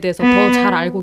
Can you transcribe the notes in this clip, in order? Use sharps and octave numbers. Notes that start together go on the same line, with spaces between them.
B3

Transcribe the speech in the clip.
대해서 더잘 알고